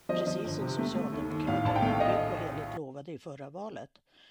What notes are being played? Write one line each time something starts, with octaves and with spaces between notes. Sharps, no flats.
F3 D#5
F3
G1
C3
A3
A3
D#2
D#2
A2 F5
A#1 A5
G5
A3 F5
D#5